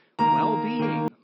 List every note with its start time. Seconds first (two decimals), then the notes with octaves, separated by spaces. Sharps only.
0.19 D#3 A#3 A#5
0.79 D#3 A#3